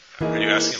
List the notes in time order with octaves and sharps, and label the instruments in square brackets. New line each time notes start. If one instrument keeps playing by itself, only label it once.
[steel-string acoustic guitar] E3 [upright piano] A#3 D#4 G#4